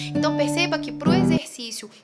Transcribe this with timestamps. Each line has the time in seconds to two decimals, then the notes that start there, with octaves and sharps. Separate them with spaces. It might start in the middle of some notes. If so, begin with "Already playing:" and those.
Already playing: D3
0.15 D4
1.05 E2 B2 G3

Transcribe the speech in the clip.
Então perceba que para o exercício